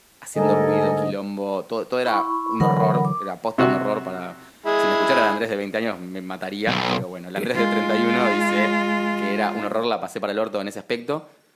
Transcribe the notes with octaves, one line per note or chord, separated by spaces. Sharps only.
G#2 D3 G3 A3 A4 A#4 D#5 G#5
E4 B5 C#6
D3 E3 F#3 A#4 F#5 B5
D6
C3 F#4
G#3 E4 G#4
B1
G#3 F4